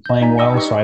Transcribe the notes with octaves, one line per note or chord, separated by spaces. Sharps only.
D#5 G6
D#4 D5 G#5 A#5 B6
D#5 G5 D#6 E6 A#6 C#7
D#4 G4 B4 C#6 C#7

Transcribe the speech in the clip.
playing well, so I